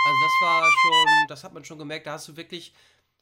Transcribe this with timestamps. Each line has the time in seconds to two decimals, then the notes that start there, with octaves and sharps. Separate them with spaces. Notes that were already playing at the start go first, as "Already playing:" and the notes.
Already playing: C6
0.62 D6
0.76 C6
0.91 B5
1.06 A5